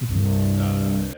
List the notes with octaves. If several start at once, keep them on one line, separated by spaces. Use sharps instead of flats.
C2 G2